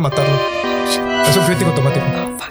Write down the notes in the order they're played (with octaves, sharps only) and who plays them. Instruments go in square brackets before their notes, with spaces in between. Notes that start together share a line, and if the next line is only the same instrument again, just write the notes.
[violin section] F4 D5 D#5 [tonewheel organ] G4 C6
[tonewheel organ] B3 G4
[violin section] E5 B5 F#6
[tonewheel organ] A#2 [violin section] B3 C#5
[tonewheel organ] F3 D#5